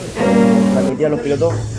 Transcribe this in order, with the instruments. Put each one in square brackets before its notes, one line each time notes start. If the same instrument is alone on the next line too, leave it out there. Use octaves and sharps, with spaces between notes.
[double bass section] G2 G3 C#4 [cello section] A#3